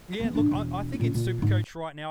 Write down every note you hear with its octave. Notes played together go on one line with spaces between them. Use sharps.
E3 B3
G#2 D4
E1
A#2 C#4
A#2
G#2